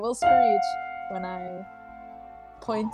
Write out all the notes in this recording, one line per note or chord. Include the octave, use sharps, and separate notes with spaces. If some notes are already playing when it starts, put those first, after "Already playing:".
F5 F#5